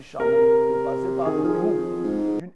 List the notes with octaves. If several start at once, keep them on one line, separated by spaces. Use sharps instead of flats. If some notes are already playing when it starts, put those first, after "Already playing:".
C3 A#4
D#3 G#4
F3
F2
G#2